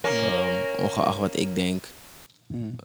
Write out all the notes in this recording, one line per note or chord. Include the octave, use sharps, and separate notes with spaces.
A#3 C#4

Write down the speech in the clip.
Ehm, ongeacht wat ik denk. Mhm.